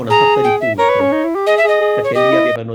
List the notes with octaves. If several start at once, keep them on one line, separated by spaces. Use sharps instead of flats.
G#4 A#5
G5
E5
A#4 C#5
B4
C#4
D#4
E4
G4
G#4 D#5
E5
G#4 D#5
G#4
C#5
G4 D#5
E4